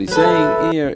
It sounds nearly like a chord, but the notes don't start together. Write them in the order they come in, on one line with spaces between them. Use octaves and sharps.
F#3 B4 A4 E4